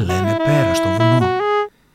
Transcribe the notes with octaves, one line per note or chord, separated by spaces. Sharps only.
F#4
E4
E4
E4
F#4
G#4